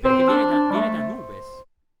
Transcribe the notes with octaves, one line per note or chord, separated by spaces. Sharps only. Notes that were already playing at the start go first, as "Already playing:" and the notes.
C4 C5
D4
D4
G3
A3